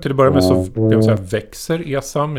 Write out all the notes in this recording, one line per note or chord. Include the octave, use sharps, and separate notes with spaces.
F#2
A2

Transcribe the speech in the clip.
Till att börja med så kan man säga, växer ESAM.